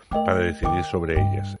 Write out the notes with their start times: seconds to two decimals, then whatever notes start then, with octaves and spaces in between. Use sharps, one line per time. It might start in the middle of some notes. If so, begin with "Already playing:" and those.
0.11 A3 A#4 D#5 G5 D6
0.63 D3 A#4 D#5 G5 D6
1.15 G2 A#4 D#5 G5 D6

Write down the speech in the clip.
para decidir sobre ellas.